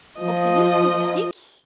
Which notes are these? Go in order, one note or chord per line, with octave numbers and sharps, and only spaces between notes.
F3 D#5